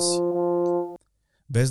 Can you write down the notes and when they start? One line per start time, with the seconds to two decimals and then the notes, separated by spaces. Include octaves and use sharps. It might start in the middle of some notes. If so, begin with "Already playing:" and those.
Already playing: F3
0.34 F3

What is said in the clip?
си. Без